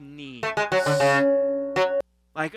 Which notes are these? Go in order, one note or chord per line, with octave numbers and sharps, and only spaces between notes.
A3
G#3
F#3
D3
C#3
F#3